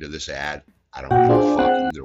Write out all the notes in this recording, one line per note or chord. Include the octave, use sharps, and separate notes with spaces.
A#2 F#4 F#5 G5
D4 F4 G#4 C5 D5
C4 F#5 F#6